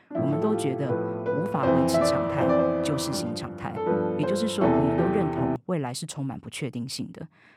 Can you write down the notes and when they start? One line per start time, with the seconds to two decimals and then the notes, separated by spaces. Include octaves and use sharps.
0.10 D4
0.15 A2 F3 E4
0.32 A4
0.42 G4
0.53 F4
0.89 A2 F3 B4
1.26 B4
1.63 F2 E3 C5
1.94 E5
2.01 D5
2.38 F2 E3 C5
2.49 D5
2.59 C5
3.12 G2 F3
3.76 A4
3.86 G2 F3 B4
4.23 C5
4.61 E2 C3 E3 A4
4.98 G4
5.37 C3 E3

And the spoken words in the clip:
我们都觉得无法维持常态就是新常态，也就是说，我们都认同未来是充满不确定性的。